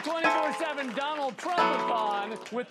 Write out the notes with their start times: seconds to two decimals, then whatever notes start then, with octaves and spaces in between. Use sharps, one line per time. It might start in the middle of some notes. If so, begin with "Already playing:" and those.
0.24 A4 C5 E5 G#5
1.58 F#3 B3 E4 A4